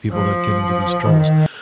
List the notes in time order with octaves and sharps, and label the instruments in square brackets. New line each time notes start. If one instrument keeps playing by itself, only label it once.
[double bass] F3
D#3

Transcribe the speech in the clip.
people that get into these troubles.